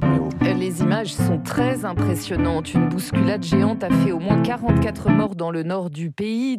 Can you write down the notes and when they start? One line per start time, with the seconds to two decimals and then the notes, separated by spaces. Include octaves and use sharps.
0.02 D3 F3 G#3 C4
0.41 B2 B3 D4
0.80 D3 A3 D4
1.18 A2 F3 B3
1.57 B2 B3 D4
1.97 G#2 G#3 D4
2.36 E2 B2 B3 D4
2.74 C3 E3 B3 D4
3.13 A2 F3 A3 C4
3.52 G#2 E3 A3 C4
3.90 C3 E3 G#3 C4
4.30 C3 E3 A3
4.68 E2 C3 E3 G#3
5.07 C3 E3 A3 D4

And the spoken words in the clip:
Bréau. Les images sont très impressionnantes. Une bousculade géante a fait au moins 44 morts dans le nord du pays.